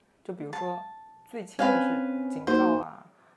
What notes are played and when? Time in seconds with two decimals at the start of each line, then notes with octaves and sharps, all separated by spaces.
0.53 A5
1.59 C4 C#4 B4 F5 G#5
2.47 A#3 D#4 F#4 C5